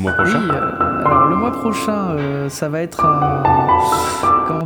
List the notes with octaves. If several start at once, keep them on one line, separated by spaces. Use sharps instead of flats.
F#6
E6
E6
E6
C6
D6
D6
F#5
A5
B5
E6
D6